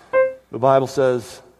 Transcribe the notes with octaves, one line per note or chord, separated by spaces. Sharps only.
C5